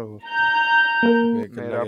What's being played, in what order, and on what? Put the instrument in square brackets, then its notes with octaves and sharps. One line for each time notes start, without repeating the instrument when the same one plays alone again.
[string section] A#5 G6
[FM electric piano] A#3 A#4